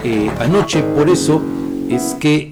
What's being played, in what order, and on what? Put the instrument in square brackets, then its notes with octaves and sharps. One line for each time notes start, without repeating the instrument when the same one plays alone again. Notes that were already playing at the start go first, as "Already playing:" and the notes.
[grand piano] D1
E4 C#6
[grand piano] G#1 G#4 D5 [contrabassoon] D#3
[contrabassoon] F#1
[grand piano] B3 E4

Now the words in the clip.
eh, anoche, por eso es que